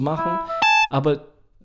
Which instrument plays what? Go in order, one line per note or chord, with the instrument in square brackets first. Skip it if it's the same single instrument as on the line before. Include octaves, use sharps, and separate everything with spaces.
[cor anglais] E4
E5
[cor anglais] G#5 [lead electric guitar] A5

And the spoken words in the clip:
machen, aber